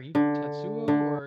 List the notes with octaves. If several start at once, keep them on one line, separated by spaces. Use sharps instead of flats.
D3
D3